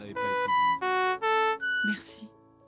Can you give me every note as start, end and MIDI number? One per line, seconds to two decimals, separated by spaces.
0.16 0.44 71
0.48 0.75 83
0.82 1.14 66
1.23 1.53 69
1.63 1.92 90